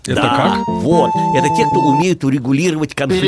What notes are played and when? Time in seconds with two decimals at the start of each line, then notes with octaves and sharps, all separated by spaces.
0.18 D4
0.31 C#4
0.44 G3 A#3 A#5
0.68 F3 A3
0.91 F3 A3 A5
1.15 E3 G3
1.38 F3
1.50 E3
1.61 D3
1.71 C#3 E3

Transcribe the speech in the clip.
Это Да, как? Вот. Это те, кто умеют урегулировать конфликты.